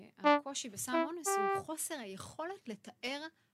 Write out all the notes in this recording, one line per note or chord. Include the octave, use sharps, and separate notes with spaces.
D4
E4
G4